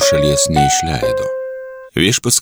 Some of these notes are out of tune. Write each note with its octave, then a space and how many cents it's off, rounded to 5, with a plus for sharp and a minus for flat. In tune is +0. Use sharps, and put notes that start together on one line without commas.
C#5 +5
F#5 +10
C5 -5